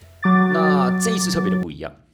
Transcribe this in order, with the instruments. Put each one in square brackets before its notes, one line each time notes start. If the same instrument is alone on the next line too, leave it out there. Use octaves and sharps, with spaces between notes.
[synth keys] F#3 D6 A6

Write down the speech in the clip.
那这一次特别的不一样，